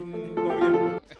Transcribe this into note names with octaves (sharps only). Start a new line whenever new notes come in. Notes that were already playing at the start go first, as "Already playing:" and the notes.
Already playing: F3
A3
F3 A4
G4
F3 F4
A4